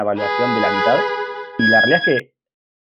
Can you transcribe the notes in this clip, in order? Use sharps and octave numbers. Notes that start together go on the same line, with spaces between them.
G#4 B4
G#6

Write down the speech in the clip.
evaluación de la mitad y la realidad es que